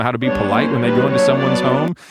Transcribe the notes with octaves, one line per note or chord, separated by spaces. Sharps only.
G3 B3 D4 C#5
F#3 A#3 C#4 C5
D#3 G3 A#3 B4
F#3 A#3 D4 C#5
F#3 B3 D4 D5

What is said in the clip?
how to be polite when they go into someone's home,